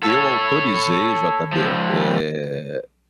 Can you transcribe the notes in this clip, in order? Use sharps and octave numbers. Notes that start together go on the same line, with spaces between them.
A4 C#5
C#2 F3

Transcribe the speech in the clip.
Eu autorizei, JB. É,